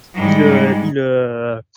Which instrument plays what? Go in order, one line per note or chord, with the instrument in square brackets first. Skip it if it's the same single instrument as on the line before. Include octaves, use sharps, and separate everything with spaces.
[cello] G#2 G3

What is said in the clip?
il, euh, il, euh,